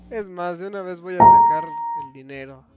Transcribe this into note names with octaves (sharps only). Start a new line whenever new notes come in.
A#5